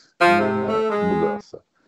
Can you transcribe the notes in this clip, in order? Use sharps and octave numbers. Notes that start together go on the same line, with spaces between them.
F3
C3
A3
G#3